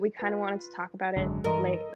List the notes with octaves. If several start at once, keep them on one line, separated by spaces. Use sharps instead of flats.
F4 B4
G#1 F#2 D3 F#3 G#3
G2 E3 A4 A#4 D#5 C6